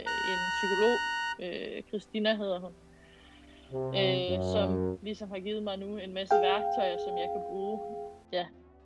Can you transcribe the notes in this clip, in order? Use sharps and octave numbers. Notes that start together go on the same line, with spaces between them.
A#5 F#6
C3
F#2
G#4 F5 G5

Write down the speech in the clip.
en psykolog, øh, Christina hedder hun, øh, som ligesom har givet mig nu en masse værktøjer, som jeg kan bruge, ja,